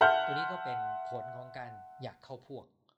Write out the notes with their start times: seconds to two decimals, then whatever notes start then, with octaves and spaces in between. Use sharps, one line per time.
0.01 E5 F#5 A5 C6 F6 G6